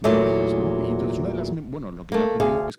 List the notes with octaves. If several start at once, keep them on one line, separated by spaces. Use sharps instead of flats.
E2 A#2 F#3 A3
A3 A#3
D2 G#4 F5